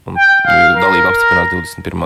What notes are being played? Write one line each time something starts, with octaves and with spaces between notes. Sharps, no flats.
G5
F5
A#4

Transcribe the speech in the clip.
un, un dalību apstiprinās 21.